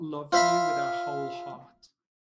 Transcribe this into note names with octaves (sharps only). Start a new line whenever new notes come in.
F4 C5 E5 F5 B5